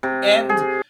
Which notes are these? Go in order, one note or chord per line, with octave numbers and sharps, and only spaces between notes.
C3
G#4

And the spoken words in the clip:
And